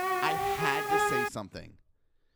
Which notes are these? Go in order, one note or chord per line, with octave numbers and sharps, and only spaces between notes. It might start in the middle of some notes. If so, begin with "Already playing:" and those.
Already playing: F#4
G4
G#4
G#4